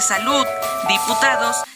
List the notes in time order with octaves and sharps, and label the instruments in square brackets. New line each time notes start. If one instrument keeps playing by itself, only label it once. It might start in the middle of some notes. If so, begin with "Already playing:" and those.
Already playing: [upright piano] F#5 [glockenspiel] E6
[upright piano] E5 [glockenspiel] D7
[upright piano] C#5
[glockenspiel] B6
[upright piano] E5
[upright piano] E5 [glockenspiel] D6
[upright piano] F#5 [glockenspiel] A5
[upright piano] E5 [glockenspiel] A5
[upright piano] C#5
[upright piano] D5 [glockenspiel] G6